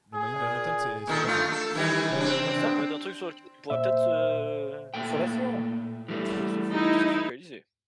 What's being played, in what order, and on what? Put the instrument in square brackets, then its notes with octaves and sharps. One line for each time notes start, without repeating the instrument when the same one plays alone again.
[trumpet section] G#4
[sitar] A#2 D#3 A4
A3 F4
A4
D#3 E3 G3
C4 D4
[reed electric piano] A#2 E5 [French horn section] C5
[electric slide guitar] A#2 A3 G5
E3 G3 A3
[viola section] D#4 E4